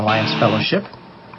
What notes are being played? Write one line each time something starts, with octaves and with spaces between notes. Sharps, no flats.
D#3 A3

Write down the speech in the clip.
Alliance Fellowship.